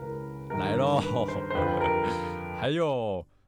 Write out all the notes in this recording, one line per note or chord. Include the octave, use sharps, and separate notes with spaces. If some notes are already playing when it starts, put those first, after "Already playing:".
Already playing: C#2 C#3 E3 A#4 B4
G2 D#3 A#4
B4
C5
C5
F2 D3 F3 B4
A#4